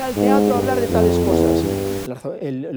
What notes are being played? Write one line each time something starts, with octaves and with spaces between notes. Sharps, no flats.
G#2
G2
F2
E2
G2